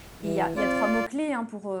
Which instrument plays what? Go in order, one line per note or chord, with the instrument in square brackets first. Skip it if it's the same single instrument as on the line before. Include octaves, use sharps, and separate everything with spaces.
[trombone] E3
[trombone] C4 [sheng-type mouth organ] F4 D5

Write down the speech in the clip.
Et il y, a trois mots-clés hein, pour